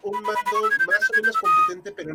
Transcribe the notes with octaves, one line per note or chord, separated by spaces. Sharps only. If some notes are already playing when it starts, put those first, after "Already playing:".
B5
B5
B5
B5
C#6
E6
G#6
G6
G#6
G6
G#6
G6
E6
D#6